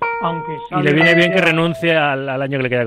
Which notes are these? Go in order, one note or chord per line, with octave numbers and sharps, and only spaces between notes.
A#4
E5